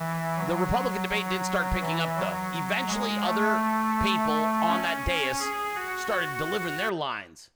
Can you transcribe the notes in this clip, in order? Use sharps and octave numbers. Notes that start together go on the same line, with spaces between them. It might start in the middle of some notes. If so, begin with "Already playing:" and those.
Already playing: E3
F#3
F#3
E3
F#3
G#3
A3
C#4
G#4
F#4
F#4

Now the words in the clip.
The Republican debate did start picking up though. Eventually, other people on that dais started delivering their lines.